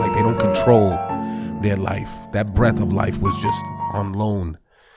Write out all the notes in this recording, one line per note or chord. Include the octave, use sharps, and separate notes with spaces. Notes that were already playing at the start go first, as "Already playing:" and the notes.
Already playing: G2 F3 A#3 A4 A#4
A#4
A#4
C#5
E5
F5
G5
C#3 F3 A3 A5
G2 D3 F3 A3
C#6
A#5
A#5